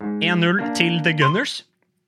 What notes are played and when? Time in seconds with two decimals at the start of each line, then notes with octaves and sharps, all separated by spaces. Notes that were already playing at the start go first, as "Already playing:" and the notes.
0.01 G#2
0.59 A#3 D4
1.22 C6